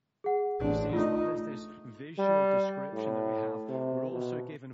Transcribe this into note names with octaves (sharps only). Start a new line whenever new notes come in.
G#4 F#5
A1 D4
A3 D#4 F4
G3
A2
C3
B2